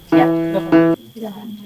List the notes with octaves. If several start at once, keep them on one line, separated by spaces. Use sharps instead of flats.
E3
E3